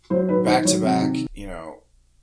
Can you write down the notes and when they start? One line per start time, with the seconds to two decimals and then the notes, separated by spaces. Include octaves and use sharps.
0.10 F#3 C5
0.29 D#3 B4
0.47 D#3 C5
0.65 F#3 C#5
0.83 C3
1.01 D#3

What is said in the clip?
back to back, you know,